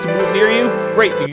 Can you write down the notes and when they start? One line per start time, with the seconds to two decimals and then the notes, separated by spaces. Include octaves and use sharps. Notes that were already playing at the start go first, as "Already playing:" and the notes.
Already playing: A2 E3 G3 G4 B4
0.08 D5
0.19 A4 C5
0.65 A2 E3 G3
1.11 B4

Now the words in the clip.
them to move near you, great, you